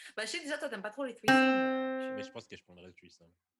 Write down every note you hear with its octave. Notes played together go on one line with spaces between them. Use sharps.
C4